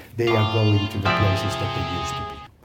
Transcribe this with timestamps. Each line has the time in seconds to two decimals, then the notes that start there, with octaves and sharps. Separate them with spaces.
0.27 A2 F4 F5 D6
1.06 C3 F3 C4 G#4 D5 E5 G5